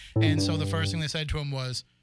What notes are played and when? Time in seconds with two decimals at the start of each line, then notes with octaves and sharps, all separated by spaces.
0.16 A2
0.27 G2
0.37 G2